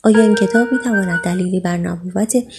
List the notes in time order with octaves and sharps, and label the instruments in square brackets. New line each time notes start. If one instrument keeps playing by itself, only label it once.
[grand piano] A#4 [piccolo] G#6
[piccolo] G6
F#6
F#6
G6
F#6